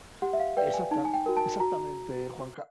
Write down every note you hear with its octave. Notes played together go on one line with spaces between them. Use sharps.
G4 F#5
E5
F5
B4 D5 G5
G#5
D#4 A5
G#5
G5
F#4 A#4
A5
F#4 A#5